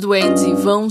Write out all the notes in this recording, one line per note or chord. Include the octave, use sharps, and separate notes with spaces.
G2 C#4 F4 D#5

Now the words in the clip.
do Andy vão